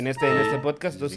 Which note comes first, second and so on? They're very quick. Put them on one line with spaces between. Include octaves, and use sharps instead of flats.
A#5 A4 A5 D#5